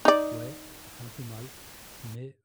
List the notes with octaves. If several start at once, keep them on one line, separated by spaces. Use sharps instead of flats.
D#4 D5